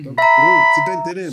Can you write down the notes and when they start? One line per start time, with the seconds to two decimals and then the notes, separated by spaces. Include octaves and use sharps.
0.18 E5 A#5 B5